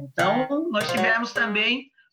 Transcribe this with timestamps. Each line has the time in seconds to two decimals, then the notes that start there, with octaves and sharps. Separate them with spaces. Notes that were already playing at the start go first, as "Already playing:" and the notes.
0.19 D#3
0.81 D#3
0.89 F3
0.97 F#3
1.36 G#3